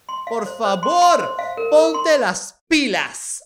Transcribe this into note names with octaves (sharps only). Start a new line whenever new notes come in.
C6
F5
C5
C5
C6
C6
C5
F5
A#4
A#4
C6